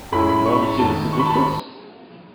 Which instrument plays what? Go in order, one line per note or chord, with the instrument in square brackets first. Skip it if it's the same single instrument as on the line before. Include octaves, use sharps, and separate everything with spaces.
[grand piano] A2 G#3 C#4 E4 B5
B5
C#6
B5
G#2 D#3 A3 A5
C#6
B5
A5
B5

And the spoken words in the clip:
Ils leur ont dit c'est de votre faute.